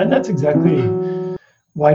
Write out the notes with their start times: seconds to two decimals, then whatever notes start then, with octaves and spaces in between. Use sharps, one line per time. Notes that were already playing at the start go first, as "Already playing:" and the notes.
Already playing: F#3
0.55 E3
0.65 F#3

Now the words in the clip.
and that's exactly why